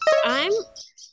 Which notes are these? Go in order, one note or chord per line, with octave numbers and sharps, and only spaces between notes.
E6
D#5
C#5
E5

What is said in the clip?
I'm